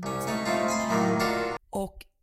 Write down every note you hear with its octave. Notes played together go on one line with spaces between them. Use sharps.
C2 C#4
A3 D#4 C#5
A3 C4 D#4 F4
G#5 B5 C6
F#2 A2 D#3 F#3 A#3
D4 F4 F#4 A4 A#4